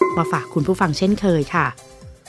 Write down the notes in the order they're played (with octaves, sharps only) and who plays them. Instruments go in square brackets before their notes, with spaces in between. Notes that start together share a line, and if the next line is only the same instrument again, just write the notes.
[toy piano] F#4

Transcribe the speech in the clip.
มาฝากคุณผู้ฟังเช่นเคยค่ะ